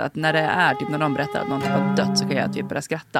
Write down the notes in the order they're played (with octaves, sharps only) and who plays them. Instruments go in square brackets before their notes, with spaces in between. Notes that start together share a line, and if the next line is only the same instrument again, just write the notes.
[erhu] G#4
[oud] C#3 G3 F5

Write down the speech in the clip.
Att när det är typ när de berättar att någon typ har dött så kan jag typ börja skratta.